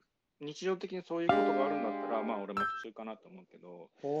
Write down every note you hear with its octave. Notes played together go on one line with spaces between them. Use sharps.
G#3 D4 G4 F5
E6 G6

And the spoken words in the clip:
日常的にそういうことがあるんだったら、まあ俺も普通かなと思うけど、